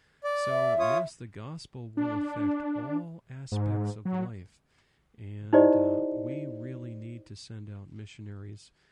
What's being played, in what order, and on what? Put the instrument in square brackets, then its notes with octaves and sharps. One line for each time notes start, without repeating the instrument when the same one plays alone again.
[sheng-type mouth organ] D5
[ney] E5
[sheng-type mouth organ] F4 C#5 D#6
[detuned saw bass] D4
G#2
F#3
[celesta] D#4 E4 G4 C5 D5 D#5